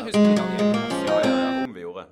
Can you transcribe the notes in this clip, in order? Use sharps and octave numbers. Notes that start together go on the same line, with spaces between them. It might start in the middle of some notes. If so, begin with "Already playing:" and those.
G#3
F#3
F#3
A#2 G#3
A#3
F3 C#4
D#4
A#2 C4